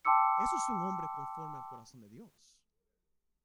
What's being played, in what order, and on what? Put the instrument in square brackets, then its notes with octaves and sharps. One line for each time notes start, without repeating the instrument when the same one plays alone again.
[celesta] G5 A5 C6 D6 E6 C#7